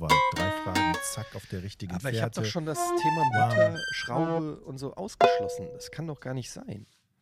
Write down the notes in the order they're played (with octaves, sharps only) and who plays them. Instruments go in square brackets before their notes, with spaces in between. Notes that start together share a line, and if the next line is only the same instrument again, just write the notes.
[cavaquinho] C5 B5 C#6
D#4 D#5
D#4 G5
C#5
[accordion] F4
A5
F#5
D#5
G6
E3
[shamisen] B4 F5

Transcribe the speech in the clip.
weit? Drei Fragen, zack, auf der richtigen Aber ich habe Fährte. doch schon das Thema Wow. Mutter, Schraube und so ausgeschlossen. Das kann doch gar nicht sein.